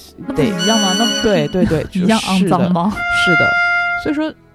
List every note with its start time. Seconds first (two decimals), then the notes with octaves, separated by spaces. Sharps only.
0.20 G#3 C#4
0.60 F#6
2.97 F5